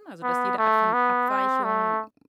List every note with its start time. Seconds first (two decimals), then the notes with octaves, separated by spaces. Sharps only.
0.23 B3
0.58 A3
0.94 B3
1.29 C4
1.65 A3